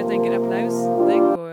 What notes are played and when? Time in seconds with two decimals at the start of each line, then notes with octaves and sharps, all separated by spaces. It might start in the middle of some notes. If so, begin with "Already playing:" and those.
Already playing: C3 F3 A#3
0.93 A#2 G3 D4 F4